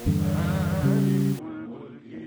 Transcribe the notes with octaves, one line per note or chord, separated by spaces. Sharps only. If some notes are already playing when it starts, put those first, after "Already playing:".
E2 G2 D3
C#3 G3